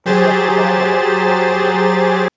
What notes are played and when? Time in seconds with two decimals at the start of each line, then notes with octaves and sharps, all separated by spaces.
0.06 F#3 G4 G#4 C5 A6